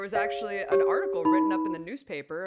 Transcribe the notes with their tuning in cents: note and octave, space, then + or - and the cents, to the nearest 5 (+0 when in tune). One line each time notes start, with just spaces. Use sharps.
G#4 -35 C#5 +20 F5 -5
G4 +0 C#5 +0
D#4 +35 B4 -15 B5 +0